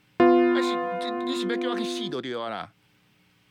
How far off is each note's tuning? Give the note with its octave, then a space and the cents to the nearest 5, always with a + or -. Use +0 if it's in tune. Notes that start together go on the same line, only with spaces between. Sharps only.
B3 +20 F4 +0